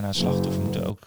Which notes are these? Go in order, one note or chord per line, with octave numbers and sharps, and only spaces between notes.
F#1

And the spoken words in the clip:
naar het slachtoffer. We moeten ook